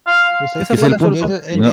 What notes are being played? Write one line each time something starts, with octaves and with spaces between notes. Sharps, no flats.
F5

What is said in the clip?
Pero ¿sabes Esa qué? fue la Yo- solución. En, No.